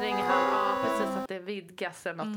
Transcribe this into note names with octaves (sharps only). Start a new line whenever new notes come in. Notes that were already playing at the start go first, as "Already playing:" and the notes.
Already playing: B3
G#4
C4 B4 C#5
G4
C4
E4
C4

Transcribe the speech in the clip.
tränger han, ja precis att det vidgas eller något.